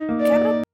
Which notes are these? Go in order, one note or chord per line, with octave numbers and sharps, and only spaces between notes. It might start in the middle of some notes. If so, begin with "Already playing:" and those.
Already playing: D#4
A#3
D5
A#3